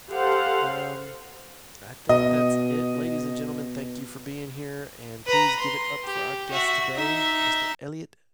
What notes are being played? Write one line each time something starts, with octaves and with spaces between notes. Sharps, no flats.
G4 A4 C5 F5 F#5
B2 D#5
B4 A#5
C6
G4
F#4 E5
D#4 E5